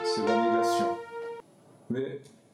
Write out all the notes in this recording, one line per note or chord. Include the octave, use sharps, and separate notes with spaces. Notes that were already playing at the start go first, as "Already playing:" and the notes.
Already playing: F4 A4
F4 A#4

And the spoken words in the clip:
c'est la négation. Mais